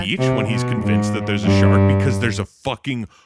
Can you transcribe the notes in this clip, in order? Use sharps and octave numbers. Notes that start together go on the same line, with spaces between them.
C3
B2
G#2
G2